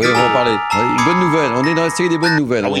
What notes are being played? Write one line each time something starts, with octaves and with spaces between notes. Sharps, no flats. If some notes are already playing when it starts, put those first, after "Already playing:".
D6 D#6 F6 A6 B6 D7
G#5 A#5 E6 F7
A5 A#5 E6 C7
B5 D6 D#6 G#6 C7 C#7
A#6
A5 F#6 G6 A6 A#6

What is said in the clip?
Oui, on va en Euh, parler. Oui, une bonne nouvelle. On est dans la série des bonnes nouvelles Ah oui.